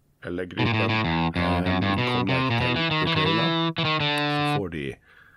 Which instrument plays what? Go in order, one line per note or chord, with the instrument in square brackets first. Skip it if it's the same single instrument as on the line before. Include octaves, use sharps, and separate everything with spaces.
[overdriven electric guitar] B2
A#2
A2
A2
E2
F2
F#2
G2
B2
C3
A#2
B2
E3
D#3
E3
D#3
E3
E3
D#3
D3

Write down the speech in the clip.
eller Gripen um, kommer til Ukraina, så får de